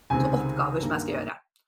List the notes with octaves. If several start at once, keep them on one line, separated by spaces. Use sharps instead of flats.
C#2 C3 D#3 G#3 C4 G#5
G2 D#3 A#3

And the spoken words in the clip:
så oppgaver som jeg skal gjøre.